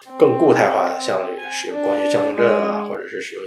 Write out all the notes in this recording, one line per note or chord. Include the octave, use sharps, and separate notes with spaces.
C4
G#5
D4
G#3